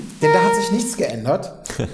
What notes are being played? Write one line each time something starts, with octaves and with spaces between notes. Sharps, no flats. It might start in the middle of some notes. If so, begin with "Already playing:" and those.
A#4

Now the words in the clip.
Denn da hat sich nichts geändert.